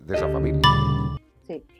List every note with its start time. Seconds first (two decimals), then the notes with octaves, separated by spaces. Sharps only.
0.14 D2 C#3 G4 A4 D#5
0.64 A#2 D#3 G3 B5 D6 A6